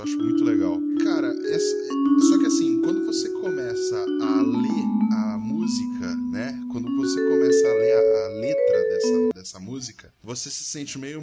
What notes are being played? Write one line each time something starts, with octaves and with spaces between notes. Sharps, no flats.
D4
E4
D4
E4
F#4
F#4
G#4
C#4
D4
E4
F#4
F#4
D4
C#4
B3
A3
G#3
A3
B3
C#4
F#4
A4
A4
C#5
C#5
C#5
B4
A4
B3